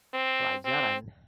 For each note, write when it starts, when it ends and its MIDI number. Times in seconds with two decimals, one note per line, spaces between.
0.14 0.56 60
0.64 0.96 60